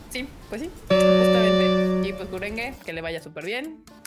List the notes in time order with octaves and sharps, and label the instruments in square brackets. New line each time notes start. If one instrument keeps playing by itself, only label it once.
[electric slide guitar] F#3 [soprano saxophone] D5